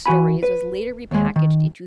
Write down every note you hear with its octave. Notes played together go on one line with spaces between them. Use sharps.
E3 F#4 G#5 B5
B4
D#2 G#3
D#3